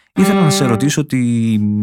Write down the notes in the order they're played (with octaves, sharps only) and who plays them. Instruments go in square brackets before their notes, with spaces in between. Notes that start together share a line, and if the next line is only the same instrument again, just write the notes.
[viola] G3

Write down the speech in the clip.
Ήθελα να σε ρωτήσω ότι